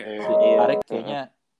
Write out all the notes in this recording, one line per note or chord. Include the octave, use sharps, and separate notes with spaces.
F#3 G#3 B3